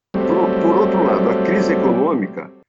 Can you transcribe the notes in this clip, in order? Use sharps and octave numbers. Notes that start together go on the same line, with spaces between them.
F#3 G3 A3 C4